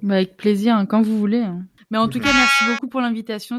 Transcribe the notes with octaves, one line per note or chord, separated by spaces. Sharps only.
C#4